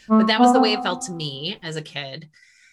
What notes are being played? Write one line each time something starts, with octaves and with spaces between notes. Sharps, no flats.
A3
B3
C4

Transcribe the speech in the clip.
But that was the way it felt to me as a kid